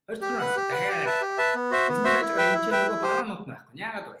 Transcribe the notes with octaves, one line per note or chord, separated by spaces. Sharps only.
G4
B4 F#5
G4
B4 F#5
G4
B4 E5 A5
G4
B4 E5 A5
B3
F#4 C5 E5
B3
F#4 C5 E5
E4
B4 E5 G5
E4
B4 E5 G5
E4
G4 C5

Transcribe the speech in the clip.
Хоёр дахь нь орсон дахиад ажиллах байна. Тэгсэн чи байж байгаа энэ ч нөгөө бараанууд байхгүй. Яагаад вэ?